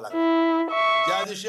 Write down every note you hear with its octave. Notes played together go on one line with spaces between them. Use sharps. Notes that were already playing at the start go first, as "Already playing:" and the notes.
E4
E5 C#6